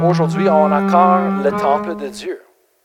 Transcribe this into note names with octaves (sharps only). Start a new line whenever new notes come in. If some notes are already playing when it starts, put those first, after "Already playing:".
Already playing: E3
G3
G#3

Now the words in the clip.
Aujourd'hui, on a encore le temple de Dieu.